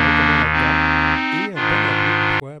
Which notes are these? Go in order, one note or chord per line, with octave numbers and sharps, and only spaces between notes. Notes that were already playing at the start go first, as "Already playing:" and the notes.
Already playing: D#2 D#3 A#3 D4
C4 D#4
G#2 D#3 D4 F4